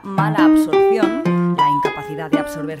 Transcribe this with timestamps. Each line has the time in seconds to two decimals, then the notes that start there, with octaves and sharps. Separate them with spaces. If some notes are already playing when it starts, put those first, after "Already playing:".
0.18 D#3
0.38 D#4
0.73 G4
1.03 E4
1.25 F3
1.59 B5
1.85 G#4
2.33 D4